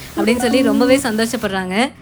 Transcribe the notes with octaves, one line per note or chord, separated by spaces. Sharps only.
E4
B4
F#5
C#4